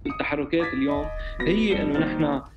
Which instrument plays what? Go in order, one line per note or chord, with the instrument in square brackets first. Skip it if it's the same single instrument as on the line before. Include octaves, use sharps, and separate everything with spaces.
[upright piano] D#6 C#7
D6 G#6 A6 B6
D#5
F#3 B3 A#6
F2 G3 C#7 G7
D#3 A#3 D#4 C5 F6 A6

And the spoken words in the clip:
التحركات اليوم هي إنه نحن